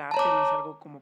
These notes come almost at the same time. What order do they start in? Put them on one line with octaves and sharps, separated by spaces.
A5 A#5 C#5 D6